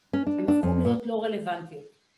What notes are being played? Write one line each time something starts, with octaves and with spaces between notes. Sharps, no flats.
C#4
D4
D4
F2
A#2